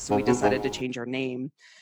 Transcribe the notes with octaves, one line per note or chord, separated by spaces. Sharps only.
G#2
B2
G#2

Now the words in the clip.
So we decided to change our name.